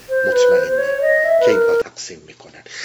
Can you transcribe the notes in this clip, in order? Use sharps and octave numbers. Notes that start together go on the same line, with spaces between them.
C5
B4
C5
C5
C#5
D#5
E5
B4
A#4